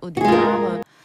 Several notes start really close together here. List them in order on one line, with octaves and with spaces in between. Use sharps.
F#4 G#4 G#3 F4 A#4